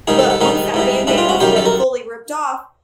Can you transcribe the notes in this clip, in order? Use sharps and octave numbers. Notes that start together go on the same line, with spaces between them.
G#2 D#3 G3 G#4
A4
A4
G#2 D#3 G3 D#4
G#2 E3 G3
G#2 E3 G3 D4
F4
F#4
F#2 D#3 G3 G4
A4
A#4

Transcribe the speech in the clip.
but once that band aid has been fully ripped off,